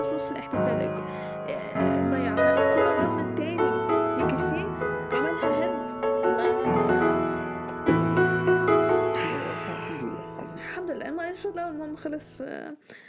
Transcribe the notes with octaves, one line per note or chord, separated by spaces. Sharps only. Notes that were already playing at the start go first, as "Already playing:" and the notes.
Already playing: C#3 A4 C#5
G#2 D#3 F#3
F#2 C#3 F#3
B4 D#5
A4 C#5
G#4 B4
A2 F#3 B3
F#4 A4
E4 G#4
E2 D#3 A3 F#4 A4
F#4
G#4 B4
G#4 B4
B2 A3 A4 C#5
A4 C#5
F#4 A4
F#4 A4
E2 B2 F#3 A4
G#4
F#4
E4 G#4
A2 E3 B3 E4
F#4
F#4
E4 G#4
F#4 A4